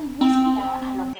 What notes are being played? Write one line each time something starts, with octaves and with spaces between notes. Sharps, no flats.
C4